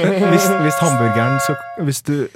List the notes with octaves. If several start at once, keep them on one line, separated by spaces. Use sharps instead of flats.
C#5 F5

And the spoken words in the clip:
Hvis, hvis, skal, hvis, du,